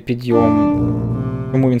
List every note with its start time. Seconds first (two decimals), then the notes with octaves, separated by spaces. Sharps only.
0.32 F2 D4
0.70 F1 A#1
1.12 C3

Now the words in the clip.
підйом, чому він